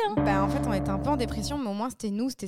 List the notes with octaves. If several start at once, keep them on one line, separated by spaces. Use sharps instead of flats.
C#2 C#3 D4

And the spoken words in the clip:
Hein. Bah, en fait, on était un peu en dépression, mais au moins, c'était nous, c'était